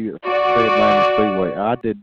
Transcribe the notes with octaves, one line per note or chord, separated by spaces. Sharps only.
F#4 D5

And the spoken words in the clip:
you at Said Miami Speedway, I did